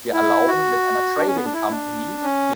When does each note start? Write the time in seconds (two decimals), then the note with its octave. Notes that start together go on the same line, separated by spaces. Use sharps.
0.13 E4
0.48 F#4
1.18 D4
1.27 C#4
1.36 B3
1.44 D4
1.54 E4
1.71 D4
2.23 C#4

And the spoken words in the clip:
die erlauben mit einer Trading Company, die